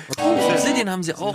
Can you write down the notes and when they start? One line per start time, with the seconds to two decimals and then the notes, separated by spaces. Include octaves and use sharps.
0.18 A3 D#4 D5 F#5 G5
0.37 B3 C#4 B4 D#5 B5
0.63 E4 A#5